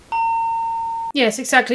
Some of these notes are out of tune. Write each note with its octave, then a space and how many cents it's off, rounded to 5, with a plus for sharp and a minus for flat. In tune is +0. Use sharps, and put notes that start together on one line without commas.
A#5 -35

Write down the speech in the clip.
Yes, exactly.